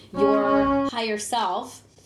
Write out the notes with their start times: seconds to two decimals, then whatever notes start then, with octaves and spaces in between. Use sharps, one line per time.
0.15 C#4
0.44 C#4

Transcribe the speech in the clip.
Your higher self